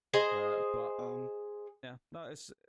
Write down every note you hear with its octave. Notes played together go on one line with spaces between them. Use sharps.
G#4 C5 D#5